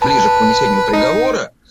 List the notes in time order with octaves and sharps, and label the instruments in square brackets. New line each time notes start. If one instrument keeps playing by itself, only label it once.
[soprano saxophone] B4 [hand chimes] A5
[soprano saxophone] D#4